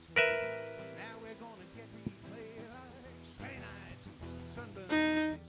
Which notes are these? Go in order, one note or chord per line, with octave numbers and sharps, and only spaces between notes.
A#4 B4 E5
D#4